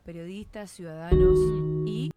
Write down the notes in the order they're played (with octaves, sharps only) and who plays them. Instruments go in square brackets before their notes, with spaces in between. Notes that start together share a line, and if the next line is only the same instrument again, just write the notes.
[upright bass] D#3 [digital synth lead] F#4